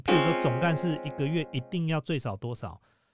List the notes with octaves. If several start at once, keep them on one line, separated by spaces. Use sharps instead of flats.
G#3 C4 C#4 F4